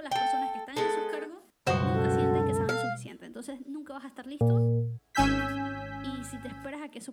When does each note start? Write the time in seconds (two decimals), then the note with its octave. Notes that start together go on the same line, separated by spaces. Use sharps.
0.11 A4 G5
0.76 G#3 B3 A4
1.67 C#2 F#2 B2 G3 F#4 C5 F#5
1.94 A4
2.69 F5
4.41 A#2
5.15 G#1 C#4 G#5 E6 G6 B6